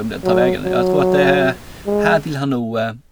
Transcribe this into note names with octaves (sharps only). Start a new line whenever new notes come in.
F#3
F#3
G#3